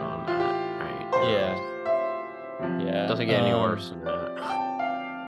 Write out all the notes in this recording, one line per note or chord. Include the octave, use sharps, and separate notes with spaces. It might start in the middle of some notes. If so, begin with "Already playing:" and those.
Already playing: A2 E3 G4
F4
G4
C5
E5
C3 F3
D5
A5
G5
A5
F5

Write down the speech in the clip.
on that, right? You yeah. Know, yeah. Doesn't get any um, worse than that.